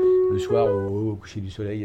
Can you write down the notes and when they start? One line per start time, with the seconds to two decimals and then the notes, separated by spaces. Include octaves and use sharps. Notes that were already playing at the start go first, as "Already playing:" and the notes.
Already playing: F#4
0.49 G#4
0.66 B4